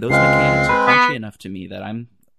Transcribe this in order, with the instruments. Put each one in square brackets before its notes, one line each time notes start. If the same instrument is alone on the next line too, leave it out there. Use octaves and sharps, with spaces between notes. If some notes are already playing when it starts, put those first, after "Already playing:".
[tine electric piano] C#2 F5 [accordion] G#3 C4 [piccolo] C7
[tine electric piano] B4
[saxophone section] B3 [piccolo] B6